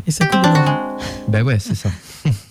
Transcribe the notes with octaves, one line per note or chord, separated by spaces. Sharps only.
G4
C4
D4
F#4
G#3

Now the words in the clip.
Et ça coûte de l'argent. Ben ouais, c'est ça.